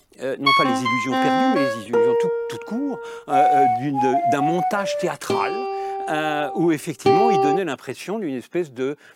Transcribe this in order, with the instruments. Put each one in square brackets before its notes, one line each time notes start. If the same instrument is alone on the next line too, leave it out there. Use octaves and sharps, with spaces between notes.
[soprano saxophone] C#6
C4
C6
C4
C#5
[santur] A#4
[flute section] F#5
G#5
F5
F#5
D5
[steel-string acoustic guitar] G4
G4